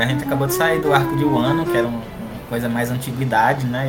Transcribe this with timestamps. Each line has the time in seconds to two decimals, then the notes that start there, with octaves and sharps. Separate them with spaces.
0.09 D4
0.24 C#4
0.47 F4
0.53 F#4
0.84 G4
0.95 F4
1.04 E4
1.24 D#4
1.44 E4
1.65 F4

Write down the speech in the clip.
A gente acabou de sair do arco de Wano, que era uma coisa mais antiguidade, né?